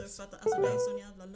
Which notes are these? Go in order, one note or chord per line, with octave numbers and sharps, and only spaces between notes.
A4
F#5
G4
B4